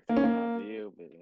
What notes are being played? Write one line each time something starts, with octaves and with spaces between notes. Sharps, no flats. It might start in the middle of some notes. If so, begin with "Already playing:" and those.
A#3
C#4
A#3